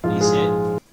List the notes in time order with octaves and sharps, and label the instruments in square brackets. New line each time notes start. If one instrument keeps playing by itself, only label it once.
[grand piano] A#1 G#2 F3 G#3 F4
G#3 G#4